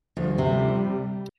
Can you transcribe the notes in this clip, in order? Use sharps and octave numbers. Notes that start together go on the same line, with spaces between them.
D2 F3
C3
G3